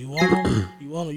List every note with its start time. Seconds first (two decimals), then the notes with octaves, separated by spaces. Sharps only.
0.17 F#3 G#5 A#6 C7